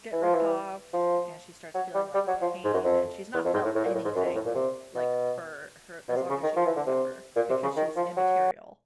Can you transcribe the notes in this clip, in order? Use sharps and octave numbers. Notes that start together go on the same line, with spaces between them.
E3
F3
E3
F3
F#3
G3
G3
F#3
F3
G#2
F#2
F2
E2
F2
G#2
A2
A2
A#2
A2
G#2
F#2
F2
A2
A#2
C3
B2
B2
C3
C#3
D#3
F3
E3
D3
C3
A#2
C3
C#3
D#3
F3
F#3